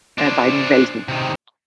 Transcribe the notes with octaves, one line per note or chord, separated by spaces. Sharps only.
D4 C5
C3 D#3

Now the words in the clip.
äh, beiden Welten.